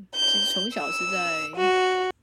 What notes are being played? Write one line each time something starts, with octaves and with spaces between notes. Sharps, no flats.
G6
E6
F#4